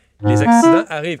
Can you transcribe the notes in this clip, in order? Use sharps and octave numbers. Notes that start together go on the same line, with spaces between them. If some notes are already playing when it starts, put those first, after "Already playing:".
G#2
A#3
E4